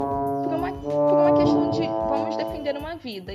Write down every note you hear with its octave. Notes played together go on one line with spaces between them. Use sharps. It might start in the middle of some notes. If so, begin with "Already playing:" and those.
Already playing: C#3
D3
A2
A2